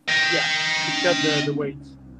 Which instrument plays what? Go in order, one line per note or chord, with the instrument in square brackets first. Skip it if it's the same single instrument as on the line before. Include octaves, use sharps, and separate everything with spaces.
[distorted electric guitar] D#5 G5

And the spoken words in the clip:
Yeah, to cut the the weights.